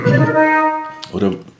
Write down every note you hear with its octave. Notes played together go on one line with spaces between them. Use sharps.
B4
D5
D#4
A#4
D#4